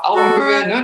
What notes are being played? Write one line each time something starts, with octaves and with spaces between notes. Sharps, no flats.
F#4 A4
C#4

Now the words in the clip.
Augenhöhe, ne,